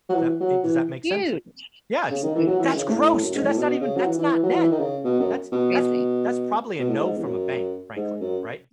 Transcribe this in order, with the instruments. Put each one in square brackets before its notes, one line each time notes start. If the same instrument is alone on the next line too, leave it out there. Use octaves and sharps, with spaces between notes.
[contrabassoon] F#3
E3
F#3
E3
C#3
D#3
E3
F#3
E3
D#3
C#3
G#2
A2
F#2
G#2
A2
B2
C#3
F#3
E3
E3
E3
F#3
E3
D#3
C#3
B2
F#2
B2
B2
A2
G#2
E2
F#2
G#2
F#2